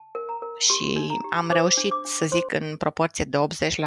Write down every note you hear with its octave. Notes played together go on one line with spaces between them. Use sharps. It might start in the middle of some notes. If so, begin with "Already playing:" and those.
Already playing: A5
A#4
A#5
A#4
G4 C6
D#4
A#5
G4
C5 D6
D4
D6
D4
C5 C6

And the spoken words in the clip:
și am reușit, să zic, în proporție de